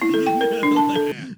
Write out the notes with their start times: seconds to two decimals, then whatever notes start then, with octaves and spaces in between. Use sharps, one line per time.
0.02 E4
0.14 A4
0.26 G5
0.41 A#4
0.63 D4
0.76 A5
0.95 A4